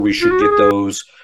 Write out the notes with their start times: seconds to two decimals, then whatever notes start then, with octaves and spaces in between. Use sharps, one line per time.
0.22 F4
0.31 F#4
0.41 G#4
0.51 G#4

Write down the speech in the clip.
We should get those